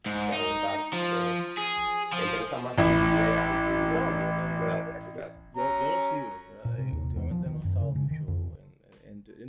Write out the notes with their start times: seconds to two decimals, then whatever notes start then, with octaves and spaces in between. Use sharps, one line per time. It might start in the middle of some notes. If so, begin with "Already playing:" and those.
0.06 G#2
0.32 D#4
0.93 F3
1.58 G#4
2.13 F3
2.78 A1 E4
5.57 C#4 A#5
6.65 A#2
6.78 C3
6.92 D#2
7.16 E2
7.31 F3
7.46 D#3
7.65 F#2
7.82 C#3
7.96 C#3
8.11 D#3
8.28 F2